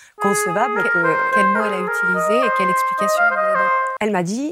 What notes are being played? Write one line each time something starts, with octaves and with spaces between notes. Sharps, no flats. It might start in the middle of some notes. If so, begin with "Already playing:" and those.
G#4
G#4
A#4
C5
C5
A#4
G#4
A#4
D#5
C5
D#5
F5
C5
D#5
C5